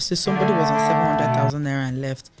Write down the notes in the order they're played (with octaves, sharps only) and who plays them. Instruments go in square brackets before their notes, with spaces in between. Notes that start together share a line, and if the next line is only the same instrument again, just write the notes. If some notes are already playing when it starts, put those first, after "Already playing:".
[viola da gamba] D3 [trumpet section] A3
[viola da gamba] D3
B2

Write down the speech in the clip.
So somebody was on seven hundred thousand naira and left.